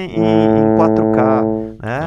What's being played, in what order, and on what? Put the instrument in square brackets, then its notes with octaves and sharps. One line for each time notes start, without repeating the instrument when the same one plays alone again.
[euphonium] A2